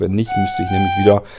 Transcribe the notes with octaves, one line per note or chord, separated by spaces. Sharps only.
F#5
G5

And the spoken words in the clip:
Wenn nicht, müsste ich nämlich wieder